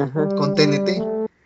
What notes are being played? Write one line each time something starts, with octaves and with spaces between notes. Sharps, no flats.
G3
G3
A3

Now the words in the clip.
con TNT,